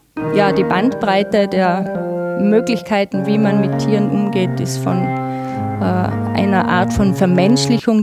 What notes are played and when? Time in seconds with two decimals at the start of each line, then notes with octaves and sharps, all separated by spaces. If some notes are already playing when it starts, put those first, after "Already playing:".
0.17 D#3 D#4
0.32 D#4
0.47 C#4
0.62 A#3
0.76 G#3
0.91 G3
1.06 F3
1.20 G3
1.36 G3
1.65 G3
1.86 G3
1.95 F3
3.14 C#3 G3
3.44 G#3
3.73 A#3
4.33 C3
4.92 C4
5.52 G#2
6.11 A#3
6.70 A#2
7.00 C#3
7.29 C#3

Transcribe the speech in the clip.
Ja, die Bandbreite der Möglichkeiten, wie man mit Tieren umgeht, ist von äh, einer Art von Vermenschlichung,